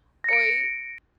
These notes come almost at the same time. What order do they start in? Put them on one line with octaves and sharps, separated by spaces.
A#6 C#7 D7